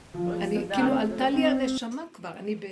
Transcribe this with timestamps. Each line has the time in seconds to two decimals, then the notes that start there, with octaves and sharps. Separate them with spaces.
0.14 F3
0.74 A3
0.81 C4
0.88 A3
1.34 C4